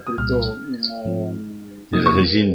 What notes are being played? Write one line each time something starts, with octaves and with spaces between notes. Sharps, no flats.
D#6
C2 A#2 G3 F6
G#2 F3 C4 F4
F2 C3 F3 A#3 D#4 D#6
C#6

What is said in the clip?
plutôt. Euh, y a le régime